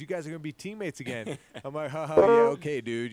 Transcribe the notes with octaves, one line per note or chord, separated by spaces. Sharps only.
F2
G3
A#3